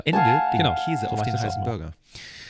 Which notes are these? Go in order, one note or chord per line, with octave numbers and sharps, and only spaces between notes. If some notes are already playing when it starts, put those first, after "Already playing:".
F5 F#5 G#5 A5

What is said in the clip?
Ende den Genau, Käse so auf den heißen. Burger.